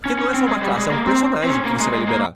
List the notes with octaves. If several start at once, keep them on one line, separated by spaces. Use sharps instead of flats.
C#4
C#4
C4
G#3
G3
G#3
A#3
C4
C4
C#4
A#3
G#3
G#3
A#3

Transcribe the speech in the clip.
Porque não é só uma classe, é um personagem que você vai liberar.